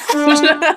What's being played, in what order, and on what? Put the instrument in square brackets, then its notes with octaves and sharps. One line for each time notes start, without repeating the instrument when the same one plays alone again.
[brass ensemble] D4